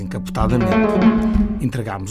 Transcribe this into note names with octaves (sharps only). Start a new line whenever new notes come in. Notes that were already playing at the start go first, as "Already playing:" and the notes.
Already playing: F#3
F#3
F3
F#3
A3
G#3
F#3
A3
G#3
A3
G#3